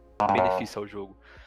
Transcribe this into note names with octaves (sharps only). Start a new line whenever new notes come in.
G#2
G2
F#2